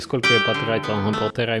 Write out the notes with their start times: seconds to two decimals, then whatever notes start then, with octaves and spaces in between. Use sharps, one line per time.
0.23 G3 G4 G5
0.54 D3
0.84 B3
1.13 A3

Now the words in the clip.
сколько я потратил на полтора